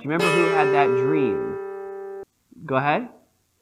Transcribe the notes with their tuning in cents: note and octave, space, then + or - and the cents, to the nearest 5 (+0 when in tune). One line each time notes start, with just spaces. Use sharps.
G3 +0 G#4 +40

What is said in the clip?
Do you remember who had that dream? Go ahead.